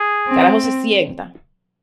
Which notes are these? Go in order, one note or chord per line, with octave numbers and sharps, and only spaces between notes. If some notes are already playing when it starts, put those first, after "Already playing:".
Already playing: G#4
C4